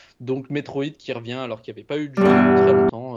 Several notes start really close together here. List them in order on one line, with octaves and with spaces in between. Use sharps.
G3 G2 E2 B2